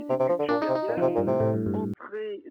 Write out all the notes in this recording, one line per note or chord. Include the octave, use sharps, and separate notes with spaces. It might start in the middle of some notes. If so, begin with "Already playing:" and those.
Already playing: D4
C3
C3
F3
D3
A#2 D4
D#4
C3
D#4
A#2
F3
C3
F3
A#2
G2
A2 C3
A2
G2
G2